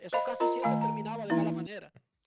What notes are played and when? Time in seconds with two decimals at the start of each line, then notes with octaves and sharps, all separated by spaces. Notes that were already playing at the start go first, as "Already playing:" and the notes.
0.13 C5 D#5 F5 B5
0.27 C5
0.40 F4 A#4 D#5 A#5
0.62 D#3 A3 F5 G#5 B5
0.81 A#5
1.30 E3 A#3 D#4 E4